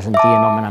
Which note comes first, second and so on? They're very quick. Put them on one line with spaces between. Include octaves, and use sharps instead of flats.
E5 D6 A5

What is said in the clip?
sentia anomenar